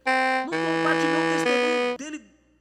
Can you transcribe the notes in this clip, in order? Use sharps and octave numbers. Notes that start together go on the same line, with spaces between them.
C4
E3
B3